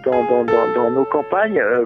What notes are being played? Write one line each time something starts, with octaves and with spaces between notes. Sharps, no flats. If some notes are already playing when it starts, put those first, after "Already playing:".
G#4
A4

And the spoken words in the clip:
dans, dans, dans, nos campagnes, euh,